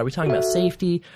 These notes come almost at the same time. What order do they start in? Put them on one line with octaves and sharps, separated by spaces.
A4 F#4 E5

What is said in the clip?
Are we talking about safety?